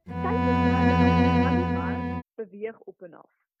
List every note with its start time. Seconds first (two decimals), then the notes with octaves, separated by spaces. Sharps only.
0.10 F2 B3